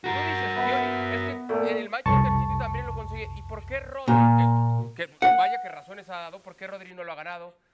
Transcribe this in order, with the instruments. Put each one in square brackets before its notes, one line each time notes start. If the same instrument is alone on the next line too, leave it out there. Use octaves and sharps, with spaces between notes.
[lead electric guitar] F#4 A#4
[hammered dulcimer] B3 [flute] E5
[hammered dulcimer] A#2 A3
[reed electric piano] C2 F2 A5 C#6
[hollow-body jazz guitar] A#2
F#5